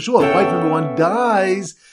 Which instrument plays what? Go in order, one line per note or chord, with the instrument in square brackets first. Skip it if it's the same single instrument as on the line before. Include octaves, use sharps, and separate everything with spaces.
[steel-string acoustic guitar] B3 C#4 A4 E5 G5